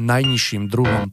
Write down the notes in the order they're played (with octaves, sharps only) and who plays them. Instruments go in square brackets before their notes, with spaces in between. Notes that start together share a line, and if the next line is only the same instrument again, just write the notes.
[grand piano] F7
F#1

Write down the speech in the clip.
najnižším druhom